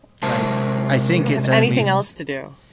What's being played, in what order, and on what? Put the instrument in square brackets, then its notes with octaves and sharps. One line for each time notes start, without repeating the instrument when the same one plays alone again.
[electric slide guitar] C3 G#3 A#4 C5 E5 A5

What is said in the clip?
like, I think it's only, anything else to do.